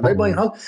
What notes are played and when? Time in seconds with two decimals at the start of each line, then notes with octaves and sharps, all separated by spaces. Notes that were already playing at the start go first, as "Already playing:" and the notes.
0.03 B2
0.08 C3
0.13 F#2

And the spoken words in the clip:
ولی با این حال